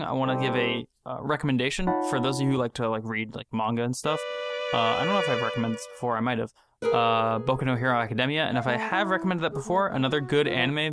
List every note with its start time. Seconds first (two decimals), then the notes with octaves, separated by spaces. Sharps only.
0.23 G3 C4 D#4 G4 A4
1.87 D#4 F4 C#5 F#5 A5 B5
4.05 B4 D5
6.82 G#4 A#4 B4
8.53 F5
8.66 A3
8.91 E4
9.51 G#4
9.64 A3
9.89 A3
10.06 F#4
10.43 F4
10.57 F3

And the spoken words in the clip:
I want to give a uh, recommendation for those of you who like to like read like manga and stuff. Uh, I don't know if I've recommended this before. I might have. Uh, Boku no Hero Academia, and if I have recommended that before, another good anime